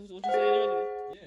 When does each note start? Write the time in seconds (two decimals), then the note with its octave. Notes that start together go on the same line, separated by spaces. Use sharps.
0.24 F#5
0.29 C5
0.34 G#4